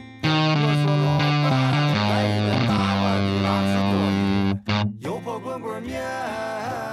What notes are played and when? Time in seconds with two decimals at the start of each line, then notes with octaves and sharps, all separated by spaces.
0.24 D#3
0.56 D3
0.88 D3
1.19 D3
1.51 C3
1.73 D3
1.94 G#2
2.53 C3
2.61 A#2
2.70 G#2
2.78 G2
4.69 G#2